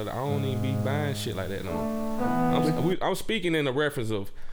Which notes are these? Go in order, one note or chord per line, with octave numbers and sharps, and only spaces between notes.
G#2
A3 D4
E3 B3